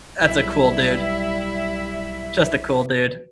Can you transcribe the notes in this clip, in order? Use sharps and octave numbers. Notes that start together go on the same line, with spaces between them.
B1 G3 E4 E5